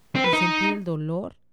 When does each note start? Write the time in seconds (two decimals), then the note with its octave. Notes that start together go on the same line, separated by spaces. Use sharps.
0.15 C4
0.24 B4
0.33 D#4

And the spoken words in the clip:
y sentir el dolor